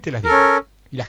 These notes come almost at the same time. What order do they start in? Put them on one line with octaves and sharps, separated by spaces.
A#4 A4 C#4